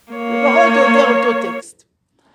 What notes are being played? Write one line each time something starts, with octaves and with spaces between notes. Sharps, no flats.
A#3 C#5